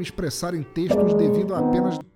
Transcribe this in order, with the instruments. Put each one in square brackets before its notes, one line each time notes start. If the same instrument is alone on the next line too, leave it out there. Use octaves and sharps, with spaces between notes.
[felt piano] F#1 D5 [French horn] G#3
[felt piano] D#3 C4 [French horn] B3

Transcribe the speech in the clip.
expressar em textos devido a apenas